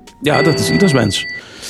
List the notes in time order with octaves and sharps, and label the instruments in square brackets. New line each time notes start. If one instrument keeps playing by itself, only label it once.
[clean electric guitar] E3 G3 C4 E4 G4 [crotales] B6